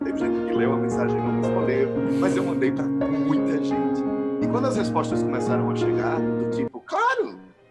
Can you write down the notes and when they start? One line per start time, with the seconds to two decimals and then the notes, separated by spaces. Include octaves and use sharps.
0.01 C#4
0.11 D#4
0.20 A#3 F4
0.48 F4
0.55 A#2 F#4
0.91 A#2 G#4
1.08 G#4
1.19 G#4
1.26 A#3 A#4
1.43 C5
1.61 G#3 C5
1.95 C#3 A#4
2.31 C#3 C5
2.66 C#3
3.01 C#3 C#5
3.36 G#3 C5
3.71 C4 G#4
4.06 G#3
4.41 A#2 D#4
4.76 A#2 D#4
5.11 A#2 F4
5.39 G#4
5.46 A#2 F#4
5.81 A#3 F4
5.91 D#4
5.99 F4
6.17 A#3
6.51 A#3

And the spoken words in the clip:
Teve gente que leu a mensagem e não respondeu, mas eu mandei para muita gente. E quando as respostas começaram a chegar, do tipo, claro!